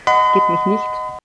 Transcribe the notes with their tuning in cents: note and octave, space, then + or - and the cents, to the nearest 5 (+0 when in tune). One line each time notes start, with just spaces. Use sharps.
D#5 +0 F#5 +0 B5 +45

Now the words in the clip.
Es geht mich nicht